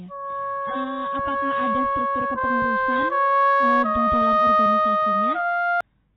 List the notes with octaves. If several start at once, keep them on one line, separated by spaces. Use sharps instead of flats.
C#5
C#5
C5
C#5
D#5
F5